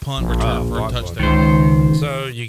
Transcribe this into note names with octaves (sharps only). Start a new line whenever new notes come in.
A#1
C#2 D#3 C5